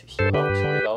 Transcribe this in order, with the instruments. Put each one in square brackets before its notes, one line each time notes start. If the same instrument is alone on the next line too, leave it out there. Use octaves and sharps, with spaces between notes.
[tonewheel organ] G2 A4 C5
D3 G4 B4
G2
D3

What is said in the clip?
塩顔？醤油顔？